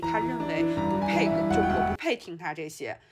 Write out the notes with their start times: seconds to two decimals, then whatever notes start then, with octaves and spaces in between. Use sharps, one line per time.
0.02 E3 A#5
0.21 E3
0.40 D4
0.58 E3
0.77 G2 A#5
0.95 E3
1.02 G#5
1.13 E3
1.26 E5
1.32 G2
1.50 E1 F#5
1.63 G5
1.70 D2 F#5